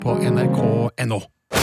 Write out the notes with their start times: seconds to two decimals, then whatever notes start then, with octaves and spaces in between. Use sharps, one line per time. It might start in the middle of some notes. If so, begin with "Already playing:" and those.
Already playing: C#3 E3 G3
0.08 F#3 G#3
0.24 F#3 G#3
0.41 A#3 C4
0.57 G#3 A#3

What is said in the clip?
på nrk.no.